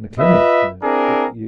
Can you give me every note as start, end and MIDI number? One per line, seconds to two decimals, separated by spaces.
0.19 0.67 65
0.19 0.67 71
0.19 0.67 75
0.19 0.67 76
0.83 1.26 60
0.83 1.26 62
0.83 1.26 64
0.83 1.26 68
0.83 1.26 70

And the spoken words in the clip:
the clinic? You know, look, you,